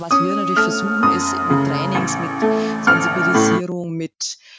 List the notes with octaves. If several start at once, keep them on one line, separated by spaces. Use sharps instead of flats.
C#4 D#6
A3 F6
F#2 D#6
C#3
A1
A3
A1 F6
A2